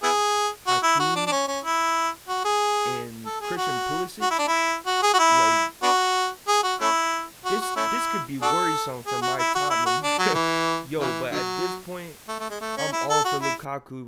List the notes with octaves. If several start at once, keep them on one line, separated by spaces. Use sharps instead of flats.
B3 E4 G#4
F#4
E4
F#4
D4
D4
C#4
C#4
E4
F#4
G#4
A4
G#4
F#4
F#4
E4
D4
E4
F#4
G#4
F#4
E4
B3 D4 F#4
G#4
F#4
A3 C#4 E4
F#4
F#4
A3 C#4 E4
D4 F#4 A4
G#4
F#4
E4
F#4
E4
F#4
D4
F#3
E3
C#3 E3
D3 F#3
A3
A3
G#3
A3
C#4
E4
A4
F#4
E4